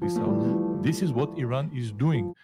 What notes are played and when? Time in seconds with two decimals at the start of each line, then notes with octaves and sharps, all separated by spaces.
0.02 F3
0.16 A3
0.26 E3 G3
0.41 E3
0.50 F3
0.74 E3
2.13 F3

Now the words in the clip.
this out. Mhm. This is what Iran is doing